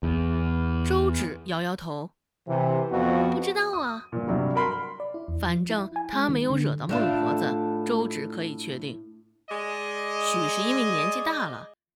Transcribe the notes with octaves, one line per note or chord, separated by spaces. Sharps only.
E2
C3 E3
F2 F3 B3 F#4
D#6
G1 A#2
G2 C3 F#3 G3
F#4 A#4 B5 C6
D5
E4
E2
F3
E4
G#5
G#3
D#3
D3
A2 D4 F4
G#3 D5 D#5